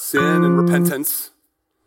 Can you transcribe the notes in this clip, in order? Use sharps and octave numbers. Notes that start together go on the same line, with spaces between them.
F3 D6 F#6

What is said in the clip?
sin and repentance.